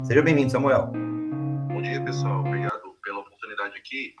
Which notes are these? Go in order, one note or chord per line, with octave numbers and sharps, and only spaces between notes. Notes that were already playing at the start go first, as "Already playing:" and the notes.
Already playing: C3
C4
A#2
D#4
C#3
F4
C#3
F4